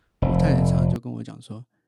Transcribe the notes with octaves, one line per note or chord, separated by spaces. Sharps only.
F1